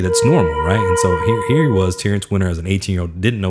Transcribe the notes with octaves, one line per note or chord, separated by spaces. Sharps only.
A#4 B5